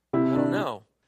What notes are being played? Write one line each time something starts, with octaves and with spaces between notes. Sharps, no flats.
C3 E4
D4